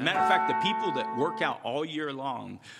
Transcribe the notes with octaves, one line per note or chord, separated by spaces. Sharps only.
A3 F#4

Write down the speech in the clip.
Matter of fact, the people that work out all year long,